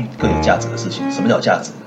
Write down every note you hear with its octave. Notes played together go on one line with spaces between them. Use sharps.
D#2
A#2
C#4